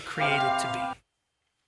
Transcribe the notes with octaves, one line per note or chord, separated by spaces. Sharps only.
C3 G4 B4 F5